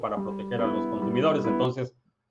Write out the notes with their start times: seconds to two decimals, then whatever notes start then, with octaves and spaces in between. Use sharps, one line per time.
0.17 G3
0.59 B3 E4
1.02 G3
1.44 B3 E4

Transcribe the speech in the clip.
para proteger a los consumidores. Entonces,